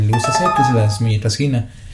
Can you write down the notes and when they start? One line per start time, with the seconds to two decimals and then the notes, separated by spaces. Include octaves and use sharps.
0.13 A5
0.24 E5
0.35 A5
0.45 D#6
0.56 G#5